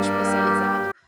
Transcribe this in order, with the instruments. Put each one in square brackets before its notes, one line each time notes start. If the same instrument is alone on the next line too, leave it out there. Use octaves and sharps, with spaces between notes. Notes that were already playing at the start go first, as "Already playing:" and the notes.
Already playing: [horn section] G2 G3 A#3
G4